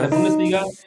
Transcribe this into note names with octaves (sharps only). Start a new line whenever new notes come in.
D#4